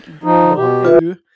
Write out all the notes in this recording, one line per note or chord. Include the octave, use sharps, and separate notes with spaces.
F3 D#4
B2 G4
F4 B4 E5